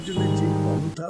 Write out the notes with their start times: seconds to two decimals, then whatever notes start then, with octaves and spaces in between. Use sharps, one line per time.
0.17 G#2 D#3 G3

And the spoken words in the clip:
জন্য যে পন্থা